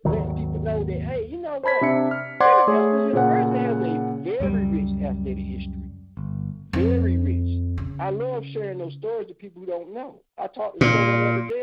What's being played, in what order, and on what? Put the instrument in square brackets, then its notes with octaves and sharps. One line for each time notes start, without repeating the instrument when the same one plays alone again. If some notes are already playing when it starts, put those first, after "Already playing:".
[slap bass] G#1 D#2 D#3 F#3
[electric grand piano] C5 A5 B5 G#6 B6
C3 D4 E5 C#7
F6
C5 D5 F#5 C6 D6 G#6
A3 G#4 C#5
A#2 C#3 F#5
[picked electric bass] C#2 F#2 G3
G1
[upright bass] F2
C#3
[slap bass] A#2